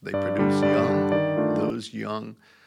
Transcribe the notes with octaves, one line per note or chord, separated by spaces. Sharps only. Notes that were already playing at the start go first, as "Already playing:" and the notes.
G2 D5
D3 G3 D4
G2 D5
D3 G3 D4
D#3 D5
A3 D4 F4